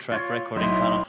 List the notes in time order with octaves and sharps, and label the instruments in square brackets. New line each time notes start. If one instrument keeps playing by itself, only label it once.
[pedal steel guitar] F4 C#5
[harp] B1 C6 [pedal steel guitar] F#3 D#4 E4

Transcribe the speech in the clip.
track record in Connacht